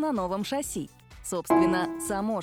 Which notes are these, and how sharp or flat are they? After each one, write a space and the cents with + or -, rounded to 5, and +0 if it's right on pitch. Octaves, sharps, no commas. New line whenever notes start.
E4 +0 G#5 +0 C6 +0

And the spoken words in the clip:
на новом шасси. Собственно, само